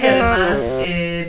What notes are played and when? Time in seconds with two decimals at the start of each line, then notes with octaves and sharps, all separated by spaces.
0.03 C4
0.20 A#3
0.36 F#3
0.45 F3
0.52 C#3
0.61 A#2
0.69 C3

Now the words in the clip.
y además eh,